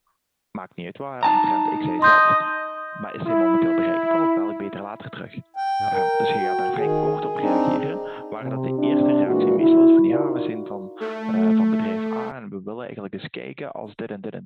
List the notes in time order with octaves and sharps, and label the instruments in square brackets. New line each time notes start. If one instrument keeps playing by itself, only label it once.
[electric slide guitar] D#4 A5 A#5
[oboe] D#5 [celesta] C6 G6
[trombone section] E4
[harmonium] G5
[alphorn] A#4
F#4
[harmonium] D#3 [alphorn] G#4
[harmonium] C4 D4 D#4
[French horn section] C3
C3 D4
A#2 E3 G#3 A#3 F#4
E4
D#4 F4 F#4 A#4 D5
[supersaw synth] A3